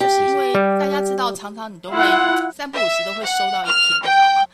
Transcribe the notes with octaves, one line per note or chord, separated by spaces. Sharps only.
G4
G3
E4 F4 F#5
E5
F#5
F6
G5